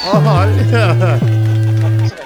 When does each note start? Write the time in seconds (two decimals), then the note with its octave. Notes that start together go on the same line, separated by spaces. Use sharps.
0.13 D3
0.37 G2
0.61 A2
0.86 A#2
1.22 A2